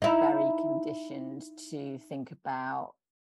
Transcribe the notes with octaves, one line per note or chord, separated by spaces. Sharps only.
D#4 E4